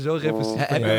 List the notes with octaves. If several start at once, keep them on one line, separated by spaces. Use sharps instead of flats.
A2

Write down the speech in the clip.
zo repressief. Heb je Nee,